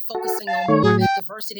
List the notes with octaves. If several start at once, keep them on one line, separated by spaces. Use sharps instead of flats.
F#4 A4
F5 A5
D#3 A3 C#5
A2 F#3 G#4
G5